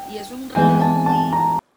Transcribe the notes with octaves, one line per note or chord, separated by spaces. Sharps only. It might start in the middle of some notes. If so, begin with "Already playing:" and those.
Already playing: G5
E3 G#3 B3 G#5
G#5
A5
A5
A#5